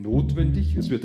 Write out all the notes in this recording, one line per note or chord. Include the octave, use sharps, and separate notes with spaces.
D2 C#3 F#3 G#3
C#2 C#3 C4 C#4
D#2
E3 G#3 B3